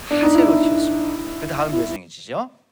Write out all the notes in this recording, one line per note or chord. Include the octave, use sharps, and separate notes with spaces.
D4
D#4
E4
E4
E4